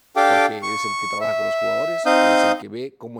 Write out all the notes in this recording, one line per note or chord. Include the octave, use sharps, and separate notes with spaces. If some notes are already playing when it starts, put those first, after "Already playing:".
D4 G4 A4 F5 G5 D6
C#6
E5
C4 D#4 F5 D#6 G6